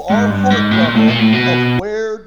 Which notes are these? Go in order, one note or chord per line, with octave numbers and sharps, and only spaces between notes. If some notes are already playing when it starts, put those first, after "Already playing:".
G#2
G2
G#2
A2
A#2
A2
A#2
A2
B2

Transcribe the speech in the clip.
our heart level of where